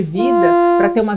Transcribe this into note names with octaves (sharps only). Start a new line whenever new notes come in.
F4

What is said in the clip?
vida para ter uma